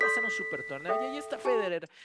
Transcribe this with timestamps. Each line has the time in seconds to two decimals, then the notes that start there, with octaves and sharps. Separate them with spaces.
0.01 A4 D5 C6 B6
0.89 A4 E5 G5
1.45 G4 G#5 A5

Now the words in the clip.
Va a ser un super torneo. Y ahí está Federer.